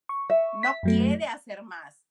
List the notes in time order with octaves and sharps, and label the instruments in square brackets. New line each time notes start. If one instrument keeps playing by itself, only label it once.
[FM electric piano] C#6
[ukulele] E5
[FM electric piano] B6
F#2 F#3 A3